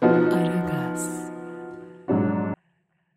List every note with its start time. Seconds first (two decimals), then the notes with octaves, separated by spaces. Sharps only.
0.02 F3 B3 D#4 F#4
2.08 G#2 F#3 D4 F#4